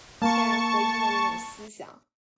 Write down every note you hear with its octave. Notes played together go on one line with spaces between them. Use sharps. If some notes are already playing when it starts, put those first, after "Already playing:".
A#3 A5 C#6